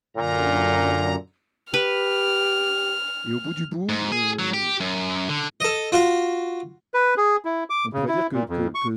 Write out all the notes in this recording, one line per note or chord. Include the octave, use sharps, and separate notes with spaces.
F#2 A#2 D3 A#5
G4 B4 F6
G#2
G#4
F#3
G4
F#2
D3
A4 D#5
F4 F#4 F5
B4
G#4
E4
D6
C#3
E4
A#2
F2
C#6